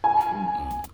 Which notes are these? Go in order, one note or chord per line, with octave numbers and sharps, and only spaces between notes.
G#5